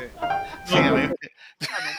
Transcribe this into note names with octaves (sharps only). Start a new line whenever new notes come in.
F5
G5
E2 C#3 E3 G#3 C4 E5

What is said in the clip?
Sí, a mí-